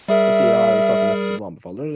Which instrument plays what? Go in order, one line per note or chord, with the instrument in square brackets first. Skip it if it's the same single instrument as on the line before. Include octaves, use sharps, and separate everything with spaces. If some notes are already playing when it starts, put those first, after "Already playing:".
[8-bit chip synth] G3 G#4 A#4 [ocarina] E5